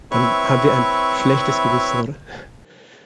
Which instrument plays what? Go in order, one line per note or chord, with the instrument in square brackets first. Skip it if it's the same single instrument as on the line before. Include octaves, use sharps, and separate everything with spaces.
[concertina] C4 E4 B4 C#5 E5 C#6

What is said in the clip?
Dann haben wir ein schlechtes Gewissen, oder?